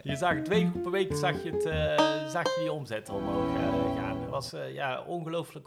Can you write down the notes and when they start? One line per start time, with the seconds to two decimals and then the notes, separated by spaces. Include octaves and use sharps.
0.09 E5
0.31 D#4
0.53 F3
0.75 F4
1.10 D3
1.35 G4
1.53 G#4
1.72 D#2
1.98 D#4
2.46 C5
3.08 A#1 E2 C#4 E4 B4 G5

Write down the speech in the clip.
Je zag twee keer per week zag je, het, eh, zag je die omzet omhoog eh, gaan. Dat was eh, ja, ongelooflijk.